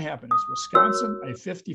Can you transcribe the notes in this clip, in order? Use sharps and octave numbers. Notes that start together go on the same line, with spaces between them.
D#6
F#4 A#4 C#5 E6